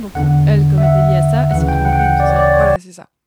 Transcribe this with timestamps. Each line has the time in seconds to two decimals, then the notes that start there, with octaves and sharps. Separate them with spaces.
0.15 E2 D3 F#5
0.78 E5
0.83 F#5
1.51 D2 C#3 E3 F#5
1.68 G5
1.85 F#5
1.93 G5
1.99 F#5
2.20 D5
2.30 C#5
2.36 D5
2.54 C#5